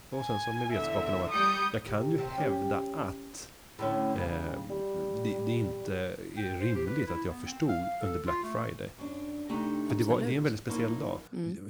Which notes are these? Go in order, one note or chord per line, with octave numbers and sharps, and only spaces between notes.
G#5
E2 D3 E5
G3 D#6 G6 C#7
C3
C3
C#4 G4
A2 D3 C#4
G2 C#3
G3
G5
C5
G4
B4
E4
B3
C4
F5
F5
A4
F4
A3
F#2 D4
C3 A3 D4 D#4 G5 A#5
F3 F#3 A#3 D#4 E4